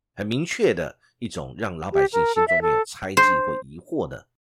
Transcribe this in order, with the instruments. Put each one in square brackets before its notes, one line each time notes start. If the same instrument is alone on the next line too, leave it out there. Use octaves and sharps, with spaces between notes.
[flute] G4
A#4
A4
E5
A4
[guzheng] C5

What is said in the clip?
很明确的一种让老百姓心中没有猜忌或疑惑的